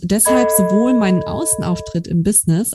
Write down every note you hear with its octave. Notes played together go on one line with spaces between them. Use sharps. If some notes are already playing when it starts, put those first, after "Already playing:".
A4 D#5 B5 G#6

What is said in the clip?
deshalb sowohl meinen Außenauftritt im Business